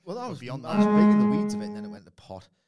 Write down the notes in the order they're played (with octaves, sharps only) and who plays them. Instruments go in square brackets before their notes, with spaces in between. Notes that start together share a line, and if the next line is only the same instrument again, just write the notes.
[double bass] G#3